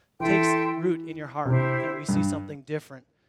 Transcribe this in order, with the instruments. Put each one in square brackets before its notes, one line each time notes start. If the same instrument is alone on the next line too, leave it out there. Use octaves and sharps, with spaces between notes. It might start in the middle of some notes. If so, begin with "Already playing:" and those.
[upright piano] E3 [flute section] A4 E5 G5 C6
[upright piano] C3 [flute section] E4 G4 C5
[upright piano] G2